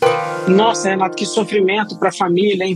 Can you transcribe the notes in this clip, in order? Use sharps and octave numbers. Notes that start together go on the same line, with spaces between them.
D#3 F3 F4 A#4 B4 D5 E5 G5